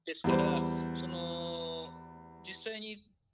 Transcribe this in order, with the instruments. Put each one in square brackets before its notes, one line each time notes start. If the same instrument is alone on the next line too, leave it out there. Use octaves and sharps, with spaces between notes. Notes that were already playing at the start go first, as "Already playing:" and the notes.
[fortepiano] E2 G3 C5